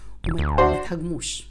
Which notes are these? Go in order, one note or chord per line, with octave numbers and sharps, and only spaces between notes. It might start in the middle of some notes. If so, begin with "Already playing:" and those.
E1
D2
D4 F#4 C5